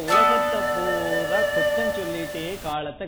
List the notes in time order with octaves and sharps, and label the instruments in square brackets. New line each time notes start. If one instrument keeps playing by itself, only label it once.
[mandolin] B3 A4 A5 [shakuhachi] D5